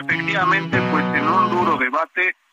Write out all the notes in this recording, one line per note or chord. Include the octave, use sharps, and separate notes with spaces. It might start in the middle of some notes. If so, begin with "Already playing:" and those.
Already playing: C#3
E3
E3
B2 F#3
F#3
G#3
G#3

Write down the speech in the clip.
Efectivamente, pues en un duro debate,